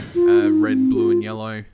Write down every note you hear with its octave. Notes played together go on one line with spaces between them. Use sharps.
F4
D#4
C4
G4
F4